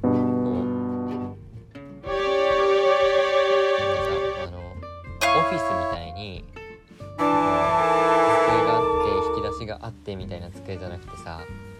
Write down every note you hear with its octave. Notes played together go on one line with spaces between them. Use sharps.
G2 B2
G4 C#5 D5
E4 C#5 F5 C#6 D#6
E3 D4 A5 D6
D#4 A4 A#4